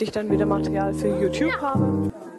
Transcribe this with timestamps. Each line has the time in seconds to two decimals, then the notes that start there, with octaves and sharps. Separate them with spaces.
0.30 D#2 D#3
1.02 C5
1.75 G2 D#3